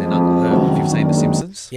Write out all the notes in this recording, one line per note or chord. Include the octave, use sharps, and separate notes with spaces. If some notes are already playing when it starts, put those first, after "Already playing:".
Already playing: F2 F3 G#3
F2 F3
F#2 D#3 F#3 G#3 B3
G#3
F#2 D#3 F#3
A#3 D4
G#3